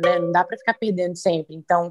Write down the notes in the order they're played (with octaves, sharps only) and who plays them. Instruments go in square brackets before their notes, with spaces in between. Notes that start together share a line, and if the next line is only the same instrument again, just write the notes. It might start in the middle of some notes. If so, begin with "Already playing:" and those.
[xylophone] C5 C#5 D6 D7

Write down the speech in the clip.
né? Não dá para ficar perdendo sempre. Então